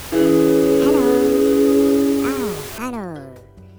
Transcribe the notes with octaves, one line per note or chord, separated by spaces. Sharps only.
E3 C#4 G#4 B4